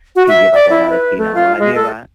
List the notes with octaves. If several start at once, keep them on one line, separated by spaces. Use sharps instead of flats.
F#4
E5
D5
E4
B4
A3
F4
G#3
A4